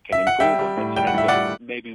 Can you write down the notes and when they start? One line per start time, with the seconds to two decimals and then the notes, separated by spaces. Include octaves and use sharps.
0.12 E5
0.27 F#5
0.40 G3 E5 G5
0.59 G3
0.78 A2
0.96 G3 G5
1.07 F#5
1.14 A2 E5
1.28 G3 D5 F#5